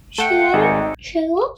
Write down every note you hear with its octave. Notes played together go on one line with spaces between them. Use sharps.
A3 F#5 G5
G#1 D#4 G#4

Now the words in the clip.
¿Llegaron? ¿Llegó?